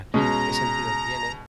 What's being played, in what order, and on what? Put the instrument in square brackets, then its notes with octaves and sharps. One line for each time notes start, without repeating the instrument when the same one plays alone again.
[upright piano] B2 G#3 C#4 [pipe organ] A#5